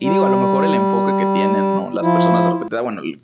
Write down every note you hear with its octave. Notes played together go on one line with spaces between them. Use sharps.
G3
F3 E4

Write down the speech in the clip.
y digo, a lo mejor el enfoque que tienen, ¿no? Las personas de repente, ah, bueno,